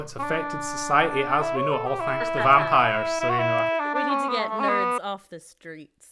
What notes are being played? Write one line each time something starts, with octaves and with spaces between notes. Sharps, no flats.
C#4
D4
E4
C#5
A4
G4
E4
E4
F#4
E4
D4
D4
C#4
B3
A3
A3
C#4
B3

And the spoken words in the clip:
It's affected society as we know it, all thanks to vampires. So you know, We need to get nerds off the streets.